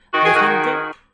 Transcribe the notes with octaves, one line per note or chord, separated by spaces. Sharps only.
D#3 F#4
G#4
D#3 F#4